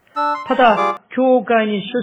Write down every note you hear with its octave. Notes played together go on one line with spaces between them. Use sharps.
D4 E6
C6
A#5
C5 A5
G3 F4 G#4 D6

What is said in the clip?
ただ、教会に出